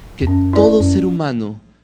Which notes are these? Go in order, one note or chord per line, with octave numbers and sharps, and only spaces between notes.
E2
F#2 C#4
E4 B4 D5
F#2 C#4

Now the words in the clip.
que todo ser humano